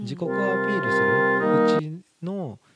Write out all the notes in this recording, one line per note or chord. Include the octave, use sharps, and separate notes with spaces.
C3 G3 C4 F4 A#4
C3 G3 C4 F4 A#4
D#3 G3 A#3 D#4 A#4